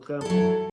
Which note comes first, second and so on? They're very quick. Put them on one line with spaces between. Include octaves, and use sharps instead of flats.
A4 E4 F#3